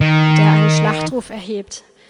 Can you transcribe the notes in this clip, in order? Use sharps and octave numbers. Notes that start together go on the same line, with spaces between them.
D#3